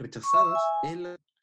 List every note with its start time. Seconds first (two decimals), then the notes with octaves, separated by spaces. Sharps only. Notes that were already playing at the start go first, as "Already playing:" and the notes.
0.24 C#6
0.34 E5
0.45 E6
0.55 G#5